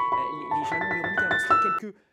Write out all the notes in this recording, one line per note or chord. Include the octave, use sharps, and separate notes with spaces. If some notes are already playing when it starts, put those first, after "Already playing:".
Already playing: B5 C#6
B5
A5
A5
B6
A6
B6
A6
F#6
A6
E6